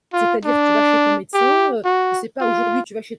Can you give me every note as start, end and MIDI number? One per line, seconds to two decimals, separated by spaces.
0.13 0.35 65
0.45 1.16 62
1.34 1.70 67
1.85 2.19 66
2.41 2.81 65